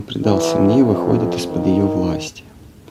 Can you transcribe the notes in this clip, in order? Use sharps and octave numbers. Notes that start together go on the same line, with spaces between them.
E3
F2
D#3